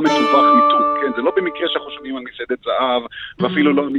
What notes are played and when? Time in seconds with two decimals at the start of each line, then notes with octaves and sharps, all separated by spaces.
0.06 D4 A4
3.40 F#3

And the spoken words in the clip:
מתווך מיתוג, כן? זה לא במקרה שאנחנו שומעים על מסעדת זהב, ואפילו לא